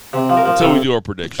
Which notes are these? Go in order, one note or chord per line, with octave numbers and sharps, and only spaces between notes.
C3
F3
A#4
F3
C3 A4